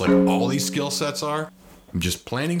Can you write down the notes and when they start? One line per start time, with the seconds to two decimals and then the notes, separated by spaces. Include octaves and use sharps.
0.05 F#3 C#4 G#4 C5